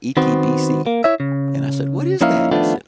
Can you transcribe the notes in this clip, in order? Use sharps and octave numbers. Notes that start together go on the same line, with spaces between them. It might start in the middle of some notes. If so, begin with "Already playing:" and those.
D#3 B3 C4 F#4
A#3
E4 C#5 E5
C#3
F3 A#3 C#4 D#4 E4 F5
D#3 F3 A3 B3 D4 F4